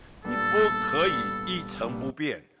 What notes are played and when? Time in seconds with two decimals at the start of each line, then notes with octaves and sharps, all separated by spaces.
0.24 A#2 G3 B3 D4 A4
1.02 A#2 G3 B3 D4
1.81 A#2 G3 B3 D4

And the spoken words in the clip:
你不可以一成不变，